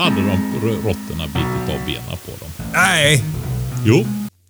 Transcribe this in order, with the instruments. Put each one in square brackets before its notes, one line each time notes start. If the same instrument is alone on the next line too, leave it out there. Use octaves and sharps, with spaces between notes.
[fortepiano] F2 G#2
B1
[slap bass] A1
A2
G#1
D#3
D#1
B1
B2
G#3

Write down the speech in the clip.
hade de råttorna bitit av benen på dem. Nej. Jo.